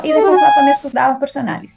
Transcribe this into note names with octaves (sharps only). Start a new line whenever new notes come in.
D#5
A4
G4
F#4
G#5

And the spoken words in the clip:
y después va a poner sus datos personales.